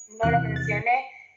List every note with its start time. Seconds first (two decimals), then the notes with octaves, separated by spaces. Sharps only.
0.23 E2 C3 E3 F#6
0.56 A6